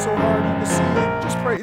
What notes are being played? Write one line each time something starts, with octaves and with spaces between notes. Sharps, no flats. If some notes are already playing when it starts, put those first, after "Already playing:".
Already playing: G#1 G#4
F#2 C#3 F3
G#1
F#2 C#3 F3
A#1 A#4
A#2 F3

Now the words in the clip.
so hard you can see it. Just pray.